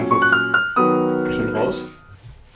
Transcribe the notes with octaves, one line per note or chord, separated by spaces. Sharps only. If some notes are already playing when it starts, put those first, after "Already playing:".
Already playing: A#2 F#3 C#4
C#6
F#6
F6
F6
D#3 F#3 B3 D#6